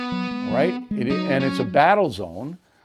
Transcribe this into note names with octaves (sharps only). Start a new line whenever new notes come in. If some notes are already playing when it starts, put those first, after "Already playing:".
Already playing: B3
F#3
G#3
F#3
G#3
F#3 D#4
C#4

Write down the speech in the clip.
All right? It, and it's a battle zone